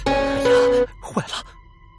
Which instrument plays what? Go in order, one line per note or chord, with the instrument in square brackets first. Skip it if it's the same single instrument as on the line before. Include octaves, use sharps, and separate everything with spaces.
[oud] C#4
B3